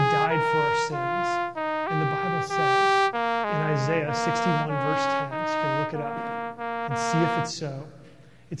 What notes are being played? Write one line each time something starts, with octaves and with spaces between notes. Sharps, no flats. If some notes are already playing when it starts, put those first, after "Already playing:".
Already playing: G#4
A#4
F4
D#4
G4
G4
A#3
G#3
A#3
C#4
D#4
A#3
A#3
A#3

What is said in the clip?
died for our sins. And the Bible says in Isaiah 61, verse 10, so you can look it up and see if it's so. It